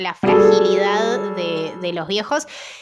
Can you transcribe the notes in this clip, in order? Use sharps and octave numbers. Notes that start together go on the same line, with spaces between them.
G3 F#4 G#4 A4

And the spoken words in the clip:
La fragilidad de, los viejos